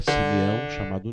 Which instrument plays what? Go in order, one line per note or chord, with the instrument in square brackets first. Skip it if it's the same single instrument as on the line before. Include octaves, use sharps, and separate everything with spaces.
[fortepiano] D3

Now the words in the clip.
Simeão, chamado